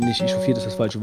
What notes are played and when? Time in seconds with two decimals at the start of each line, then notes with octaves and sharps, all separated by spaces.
0.02 G5
0.19 F#3